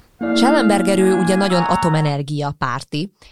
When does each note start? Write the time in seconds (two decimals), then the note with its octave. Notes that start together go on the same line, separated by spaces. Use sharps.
0.21 A3 A#3 E4 G#4 D5 F5
0.99 D4 F4 G#5
1.50 C#5 F#5 G#5 A#5 E6